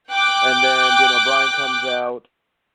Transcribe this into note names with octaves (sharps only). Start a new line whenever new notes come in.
G5 D6 F#6